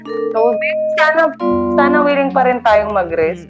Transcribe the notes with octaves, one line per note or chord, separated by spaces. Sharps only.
D4 A4 A#4
D#5
G3 B3 F4 D5 F5 C6
F#3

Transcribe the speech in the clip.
So, sana, sana willing pa rin tayong mag-risk.